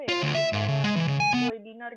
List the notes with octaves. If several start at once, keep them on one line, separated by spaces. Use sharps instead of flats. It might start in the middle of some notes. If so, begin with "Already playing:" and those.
F4
D2
E5
G#2
C#3
G#3
E3
C#3
G#5
B3